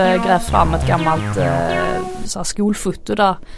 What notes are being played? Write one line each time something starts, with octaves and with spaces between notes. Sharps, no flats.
A#3
C#2
C3
D#4
G#2
C#3
F#4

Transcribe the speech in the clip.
hade grävt fram ett gammalt eh, såhär, skolfoto där.